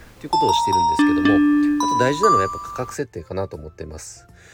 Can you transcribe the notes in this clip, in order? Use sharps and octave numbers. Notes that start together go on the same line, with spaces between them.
A5
A#5
A#5
D4
D4
B5
D6